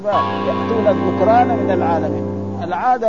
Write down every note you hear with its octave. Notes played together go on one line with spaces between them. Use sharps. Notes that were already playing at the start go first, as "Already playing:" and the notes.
A#1 G2 C4 B5 C#6 G#6